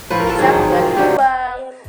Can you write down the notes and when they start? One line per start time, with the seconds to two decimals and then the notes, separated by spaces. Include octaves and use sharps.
0.10 A2 F3 B4
0.20 A#4
0.30 A4
0.39 G#2 D#3 F#3 G#4
0.68 C3 F3
0.97 D3 F#3 G4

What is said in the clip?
Bisa menggali lubang.